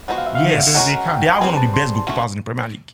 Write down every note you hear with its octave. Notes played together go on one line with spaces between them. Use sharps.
F3 G#3 B3 D#4 F#4 F#5
F5
E5
F5
G#3 C#4 F#4 A#4 F#5
G5
G3 C4 F4 G#4 B4 G#5
A5
C6
A3 C#4 F#4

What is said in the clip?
Yes, they- they can. have one of the best goalkeepers in the Premier League.